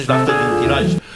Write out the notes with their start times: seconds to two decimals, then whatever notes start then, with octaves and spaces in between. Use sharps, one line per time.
0.09 C3 A4
0.27 D3 G#4
0.51 F4 G#5
0.65 D#2 C3 E4
0.81 E3 F#3 A3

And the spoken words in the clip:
30% din tiraj.